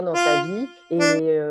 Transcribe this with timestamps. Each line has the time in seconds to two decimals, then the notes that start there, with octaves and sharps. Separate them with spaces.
0.14 F4
0.99 D4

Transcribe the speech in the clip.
dans sa vie. Et